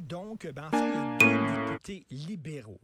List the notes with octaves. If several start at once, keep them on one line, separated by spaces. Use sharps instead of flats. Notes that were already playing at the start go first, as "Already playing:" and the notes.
A#3 D4 G#5
A2 A#3 C#4 D#7